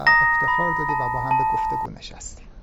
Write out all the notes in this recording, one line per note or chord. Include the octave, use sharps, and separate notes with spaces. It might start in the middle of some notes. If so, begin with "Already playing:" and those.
A#5 D#6 A#6
B5
A5
A5